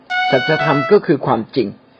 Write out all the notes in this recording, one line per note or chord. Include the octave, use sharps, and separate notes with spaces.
F#5
E5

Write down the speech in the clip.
สัจธรรมก็คือความจริง